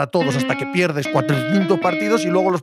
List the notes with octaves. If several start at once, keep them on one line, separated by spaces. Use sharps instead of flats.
C4
B3
C4
C#4
D#4
D#4
E4
E4
D#4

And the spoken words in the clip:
a todos hasta que pierdes 400 partidos y luego los